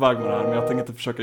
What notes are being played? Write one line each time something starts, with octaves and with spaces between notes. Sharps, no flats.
B2 D#3 D#5